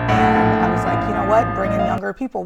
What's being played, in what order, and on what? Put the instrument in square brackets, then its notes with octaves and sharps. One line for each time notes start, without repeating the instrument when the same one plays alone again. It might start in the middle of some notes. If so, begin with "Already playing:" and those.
Already playing: [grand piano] A#1
A2 F#5
A#1
F3
A1 F5
F3
A1
A2 D#5
F5